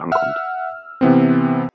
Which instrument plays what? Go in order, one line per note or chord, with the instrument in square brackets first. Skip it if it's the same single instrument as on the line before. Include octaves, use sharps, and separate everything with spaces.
[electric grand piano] E5 F#5 E6 F6
C3 E3 B3 C4